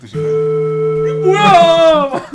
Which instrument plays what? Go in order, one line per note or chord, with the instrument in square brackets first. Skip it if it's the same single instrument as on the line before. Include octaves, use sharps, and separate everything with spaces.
[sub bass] D#3 [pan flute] A4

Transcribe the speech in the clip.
뜻인가요? 이게 뭐야